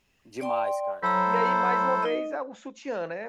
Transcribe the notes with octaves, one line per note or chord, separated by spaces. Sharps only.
D5 G5 C6
F#3 E4 A4 C5 C#5 A#5
D#4 D#5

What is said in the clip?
Demais, cara. E aí, mais uma vez, é o sutiã, né?